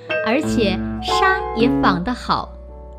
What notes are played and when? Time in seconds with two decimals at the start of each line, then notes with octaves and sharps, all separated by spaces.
0.10 D#5 G6 E7
0.43 A2
1.08 F#4 A4 G#5 C6
1.60 C#3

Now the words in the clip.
而且纱也纺得好，